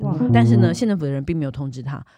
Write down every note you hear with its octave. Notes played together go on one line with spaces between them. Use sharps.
C#3
D#3
B3
A#2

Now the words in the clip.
哇！但是呢，县政府的人并没有通知他，